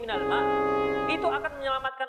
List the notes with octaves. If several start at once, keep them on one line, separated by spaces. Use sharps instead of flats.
C2 C#4 G#4